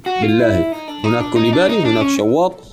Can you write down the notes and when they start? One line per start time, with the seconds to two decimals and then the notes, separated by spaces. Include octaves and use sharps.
0.06 F#4
0.22 F4
0.40 E4
0.72 D#4
0.88 D4
1.04 D#4
1.20 D4
1.36 D#4
1.53 D4
1.69 D#4
1.85 D4
2.01 C#4